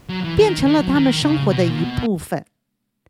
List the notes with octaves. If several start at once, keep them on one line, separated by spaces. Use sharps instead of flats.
F#3
E3
D#3
D#3
F#3
D#3
C#3
B2
A#2
B2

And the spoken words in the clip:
变成了他们生活的一部分。